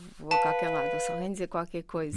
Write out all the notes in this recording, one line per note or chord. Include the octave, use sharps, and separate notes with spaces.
B4 F5 A5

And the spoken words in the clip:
vou a qualquer lado, ou se alguém dizer qualquer coisa.